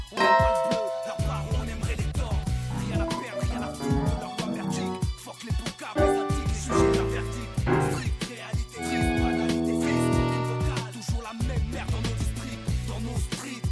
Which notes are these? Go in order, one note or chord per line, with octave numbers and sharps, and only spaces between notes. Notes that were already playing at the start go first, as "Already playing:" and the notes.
C5 E5 A#5
G2
E4
B5
D5
D2
D5
C#3
F2
F#5
C2
F#2
F#3
D4 G4 D5 F#5
E3 G3 A#3 C5 D#5 D6
D2 G2 A#2 F#4 A#4 C5
E2 F3 F#5 G#5
B2 D4 A#4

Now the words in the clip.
On n'aime pas le bleu, leur barreau, on aimerait les tordre. Rien à perdre, rien à foutre de leur loi merdique. Fuck les boucaves, les indiques, les sujets leur verdict. Strict réalité, triste banalité, fils fucking vocal. Toujours la même merde dans nos districts, dans nos streets.